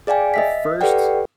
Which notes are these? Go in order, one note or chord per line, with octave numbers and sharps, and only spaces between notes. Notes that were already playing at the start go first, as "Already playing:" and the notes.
G#4 D5 F5 G5 G#5
D#5 E5 B6
G4 A4 B4 D5 F#5 G5